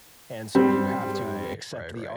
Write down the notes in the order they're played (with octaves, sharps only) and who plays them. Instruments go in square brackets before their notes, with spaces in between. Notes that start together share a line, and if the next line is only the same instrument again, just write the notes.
[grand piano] G3 C4